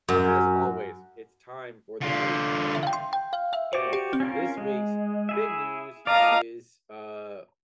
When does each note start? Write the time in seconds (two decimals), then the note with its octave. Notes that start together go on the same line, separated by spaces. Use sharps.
0.09 F#2
2.01 D3 F4
3.74 F#4 G4 D5
4.20 C#4 F4 A#4
4.58 G#3
5.29 E4 G#4 E5
6.07 D5 D#5 F5 A5 A#5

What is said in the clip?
as always, it's time for the news. And this week's big news is uh,